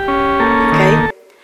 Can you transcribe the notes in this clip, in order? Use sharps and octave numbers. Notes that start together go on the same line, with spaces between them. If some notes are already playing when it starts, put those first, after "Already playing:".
Already playing: G4
C#4
A#3 A4
D#3